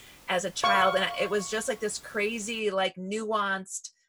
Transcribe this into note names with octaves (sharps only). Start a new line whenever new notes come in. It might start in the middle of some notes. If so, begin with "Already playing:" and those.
F5 C#6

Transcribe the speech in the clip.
as a child and it was just like this crazy like nuanced